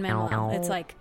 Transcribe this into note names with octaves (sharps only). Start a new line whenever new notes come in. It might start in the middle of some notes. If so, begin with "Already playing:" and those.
A2
A2
F3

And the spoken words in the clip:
Manuel. It's like,